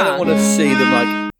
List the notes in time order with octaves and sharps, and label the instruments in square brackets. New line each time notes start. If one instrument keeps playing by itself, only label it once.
[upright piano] G#3 [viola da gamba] C#4
[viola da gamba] D#4